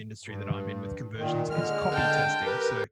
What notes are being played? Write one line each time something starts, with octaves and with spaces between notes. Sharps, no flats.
G2
A#2 D#3
D3 G#3 F6
G5 A5
G4 A#4 B4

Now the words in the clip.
industry that I'm in with conversions is copy testing. So